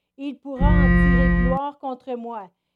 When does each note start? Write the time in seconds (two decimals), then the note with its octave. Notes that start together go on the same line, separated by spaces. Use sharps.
0.61 G1 C2 F3